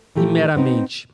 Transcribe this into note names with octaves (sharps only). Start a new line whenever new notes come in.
A#2 E3 A3 G4
B3 C4 D#4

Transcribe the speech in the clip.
e meramente.